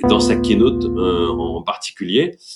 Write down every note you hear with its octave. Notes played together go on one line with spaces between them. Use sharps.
A#1 D#2 A3 B3 F4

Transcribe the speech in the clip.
Dans sa keynote euh, en particulier,